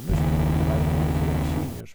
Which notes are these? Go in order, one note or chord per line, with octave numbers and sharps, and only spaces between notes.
F#1 D#2